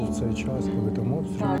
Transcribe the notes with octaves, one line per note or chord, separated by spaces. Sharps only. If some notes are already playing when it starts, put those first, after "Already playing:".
Already playing: E1 D2 D3 A3
F#2 D3 G3
C#3